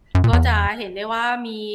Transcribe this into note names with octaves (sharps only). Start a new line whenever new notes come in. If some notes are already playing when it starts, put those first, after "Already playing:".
F#2
A#2
E2